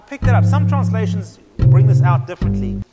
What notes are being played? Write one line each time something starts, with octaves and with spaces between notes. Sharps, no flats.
G#2 F3
A2 C3
G1